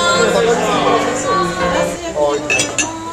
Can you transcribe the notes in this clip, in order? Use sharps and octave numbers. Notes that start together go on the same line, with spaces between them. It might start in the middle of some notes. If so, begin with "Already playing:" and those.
Already playing: A1 C5
F3
G2
D3
A1
F3
G2 C5
D5